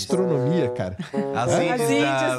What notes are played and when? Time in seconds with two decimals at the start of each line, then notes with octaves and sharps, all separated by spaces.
0.09 C#3
0.13 B2
1.13 C#3
1.45 F3
1.79 A#3